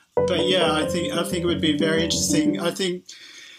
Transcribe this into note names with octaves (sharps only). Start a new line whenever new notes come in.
F#1 B4
D3
B4
G3
B4
E2
F#1 C5
D3
G3
E2
F#1
D3
G3
E2
F#1
D3
G3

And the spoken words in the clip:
But yeah, I think I think it would be very interesting. I think